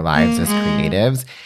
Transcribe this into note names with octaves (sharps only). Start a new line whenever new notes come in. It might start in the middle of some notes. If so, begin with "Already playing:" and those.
A#3
G#3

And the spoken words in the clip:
lives as creatives.